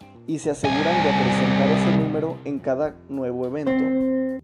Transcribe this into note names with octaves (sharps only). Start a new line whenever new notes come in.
C2 G#5
C4 C5